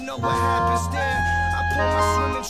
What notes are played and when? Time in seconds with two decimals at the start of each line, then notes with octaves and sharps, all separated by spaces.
0.23 A#3 F4
0.96 G5
1.00 G#5
1.78 G#3 D#4 A#5
1.98 C6
2.17 D#6